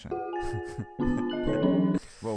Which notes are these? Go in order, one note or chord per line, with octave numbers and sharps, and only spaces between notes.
F4 G#4 F#5
G#5 A6
D3 B3 D4 F4 A5 A6
D#5 F#6 F#7
D3 D#4 A4 C#5
E3 F#3 C#4 D4